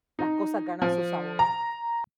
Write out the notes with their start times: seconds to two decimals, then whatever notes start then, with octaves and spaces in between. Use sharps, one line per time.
0.19 D#4
0.82 F3
1.39 A#5